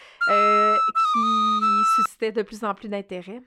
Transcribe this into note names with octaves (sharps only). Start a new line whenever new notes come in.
F6
E6
E6
D#6
D6
D#6
E6